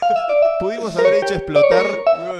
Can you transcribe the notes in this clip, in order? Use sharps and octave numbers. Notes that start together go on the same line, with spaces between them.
F5
E5
D5
E5
A#4
C#5
G4
D5
C#5
A#4
C#5
E5